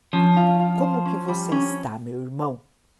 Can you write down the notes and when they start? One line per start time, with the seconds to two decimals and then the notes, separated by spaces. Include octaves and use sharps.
0.13 F3 C#4
0.37 F4
0.60 F4
0.82 C5
1.05 C#4
1.28 G3
1.52 C#4